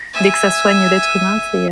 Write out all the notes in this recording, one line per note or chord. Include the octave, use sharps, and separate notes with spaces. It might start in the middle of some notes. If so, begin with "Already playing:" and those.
E5 G#5